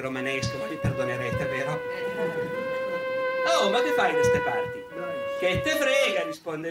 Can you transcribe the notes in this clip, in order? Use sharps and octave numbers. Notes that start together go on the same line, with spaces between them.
C#5
C#5
C5
B4
C5
C5
B4
B4
C#5
D5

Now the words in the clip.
romanesco ma mi perdonerete vero? Oh ma che fai da ste parti? che te frega risponde